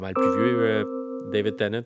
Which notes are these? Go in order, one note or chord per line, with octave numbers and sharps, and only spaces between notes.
C4 A#4 C5 D6 E6